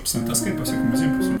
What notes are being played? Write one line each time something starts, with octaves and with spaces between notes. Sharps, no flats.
A#2
D#4
C4
C4
F#3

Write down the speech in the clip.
постоянно таскает по всякому музеям, по всему